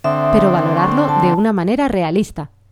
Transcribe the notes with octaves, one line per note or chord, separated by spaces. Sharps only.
D3 C4 E5 D#6
C#6
A5